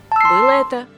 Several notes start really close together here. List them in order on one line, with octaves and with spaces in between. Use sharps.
A5 E6 C7 C6